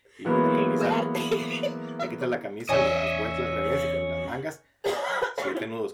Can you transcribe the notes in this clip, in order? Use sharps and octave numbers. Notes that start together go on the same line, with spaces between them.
E3 F#3 G#3 A#3 B3 E4
E2 C#4 C#5 D#5 E5 G#5 C#6